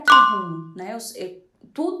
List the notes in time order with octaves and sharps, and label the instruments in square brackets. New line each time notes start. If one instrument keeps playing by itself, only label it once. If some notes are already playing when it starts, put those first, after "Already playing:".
[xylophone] C6 D6 F#6